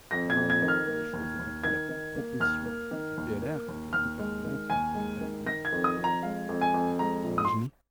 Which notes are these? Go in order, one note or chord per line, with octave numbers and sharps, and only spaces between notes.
F2 A#6
G#6
F2
G#6
D#3
F6
A#3
D#2
D#2
D#3 G#6
D#3
A#3
D#2 F6
A#3
D#3
D#2
A#3
D#2
D#2 F6
G#3
D#3
D#2 G#5
G#3
D#3
D#3 A#6
G#6
F2
D#6
F2
A#5
G#3 F5
F2
G#5
F2
G#3 A#5
A#1
D#6
C6